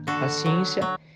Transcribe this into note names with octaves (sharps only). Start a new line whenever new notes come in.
D3 F#4 A4
F#3
F#3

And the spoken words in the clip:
A ciência